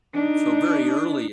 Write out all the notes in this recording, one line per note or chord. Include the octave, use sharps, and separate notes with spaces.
D4 D#4